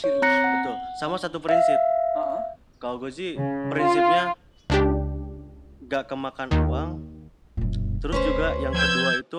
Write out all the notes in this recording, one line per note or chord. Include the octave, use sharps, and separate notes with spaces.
C#5
C4 A#5 F#6 A#6 C#7
F#5
E5 F5
C#3
F4
C#2 D4 G4
D#2 D#3
E1 F#2 A#2
D2 C#4 B4 C5
F3 E6 G6 G#6